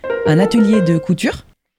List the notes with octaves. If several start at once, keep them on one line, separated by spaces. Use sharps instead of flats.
C5
A#4
A#4
A4
A#4
C5